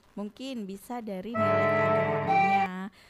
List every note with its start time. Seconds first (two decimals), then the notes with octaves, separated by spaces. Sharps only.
1.35 G#2 D3 E5
2.28 G4 G5